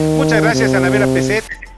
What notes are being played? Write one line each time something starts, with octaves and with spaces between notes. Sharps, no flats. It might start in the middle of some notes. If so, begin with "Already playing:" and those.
Already playing: D#3
C3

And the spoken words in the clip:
Muchas gracias, Anabela Peset.